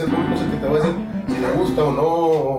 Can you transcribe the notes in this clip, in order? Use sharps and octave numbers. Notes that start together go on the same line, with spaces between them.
F#2 D3 G3 C4 D4
B3
A3
A3
F#3
A3
G3
C3 F#3 B3 C4 D4
C4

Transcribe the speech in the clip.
el público es el que te va a decir si le gusta o no,